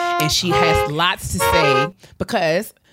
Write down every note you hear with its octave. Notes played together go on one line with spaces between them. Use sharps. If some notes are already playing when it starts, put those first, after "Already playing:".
Already playing: F4
G#4 C5
A#4 C#5
A#4 C#5
G#4 C5
G#4 C5